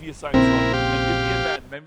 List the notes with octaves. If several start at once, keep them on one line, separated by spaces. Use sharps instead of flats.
A#1 A#2 C#3 C4 E4 A#4
G4 F5